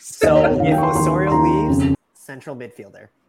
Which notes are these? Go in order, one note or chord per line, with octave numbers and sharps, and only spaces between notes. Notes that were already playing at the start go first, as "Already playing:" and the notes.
D#2 D#5
D#3
C#5
C#5
D#2 D#3 F5
G5
C#6
C6
D#2 D#3 C6
C6
D#2 D#3 A#5
F2 C#3